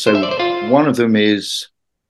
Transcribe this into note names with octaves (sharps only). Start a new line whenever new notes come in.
C5
E5
D5
C5
F4